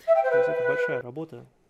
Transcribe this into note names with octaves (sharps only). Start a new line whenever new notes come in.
E5
G5
C5
B4